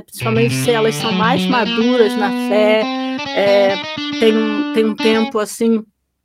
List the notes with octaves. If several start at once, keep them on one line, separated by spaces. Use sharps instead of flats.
B2
C3
C3
D3
G3
F#3
F3
F#3
G#3
A#3
B3
C4
D4
C#4
B3
D4
D#4
D4
D4
D4
C#4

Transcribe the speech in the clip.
principalmente se elas são mais maduras na fé, é, tem, um, tem um tempo assim